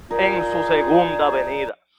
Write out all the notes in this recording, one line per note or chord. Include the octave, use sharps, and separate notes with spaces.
D#4 F4 G#4 A#4 D5